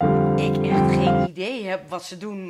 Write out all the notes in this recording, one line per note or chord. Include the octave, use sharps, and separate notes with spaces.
F2 D3 G3 F5
F2 D3 G3 G5
F5